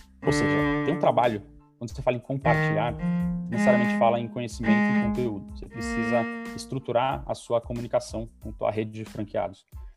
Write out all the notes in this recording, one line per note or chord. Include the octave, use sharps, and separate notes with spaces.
D3
D#3
F3
G#3
G#3
A#3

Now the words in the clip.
ou seja, tem um trabalho, quando você fala em compartilhar, necessariamente fala em conhecimento, em conteúdo. Você precisa estruturar a sua comunicação com a rede de franqueados.